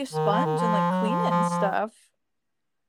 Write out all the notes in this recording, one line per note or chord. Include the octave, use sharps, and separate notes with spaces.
D#3
F3
D#3
F3
F#3
F3
F3
F3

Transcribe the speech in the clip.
a sponge and like clean it and stuff.